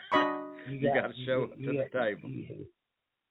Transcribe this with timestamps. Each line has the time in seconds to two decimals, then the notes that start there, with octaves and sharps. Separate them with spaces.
0.12 D4 F#4 D#5 B5 C#6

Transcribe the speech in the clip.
you got- to show up to you the got- table. You,